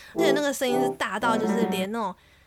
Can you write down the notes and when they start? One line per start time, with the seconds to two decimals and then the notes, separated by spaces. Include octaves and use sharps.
0.15 E3 A3 E4 G4
0.68 C3 E3 B3 D4 G4
1.21 B2 F#3 B3
1.34 A3
1.43 F#3
1.49 G3
1.62 F#3